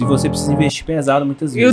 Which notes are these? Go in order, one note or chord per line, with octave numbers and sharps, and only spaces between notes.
E1 C#6
C#3